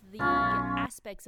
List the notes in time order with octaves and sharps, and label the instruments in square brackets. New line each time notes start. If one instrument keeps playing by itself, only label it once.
[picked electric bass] B1 [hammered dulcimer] C#4 F4